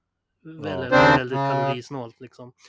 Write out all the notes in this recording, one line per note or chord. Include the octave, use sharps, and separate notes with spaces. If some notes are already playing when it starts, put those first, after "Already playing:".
D#2 C#3 C4 D4 C5
C#3